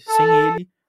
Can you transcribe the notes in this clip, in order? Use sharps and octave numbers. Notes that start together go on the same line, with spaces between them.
A4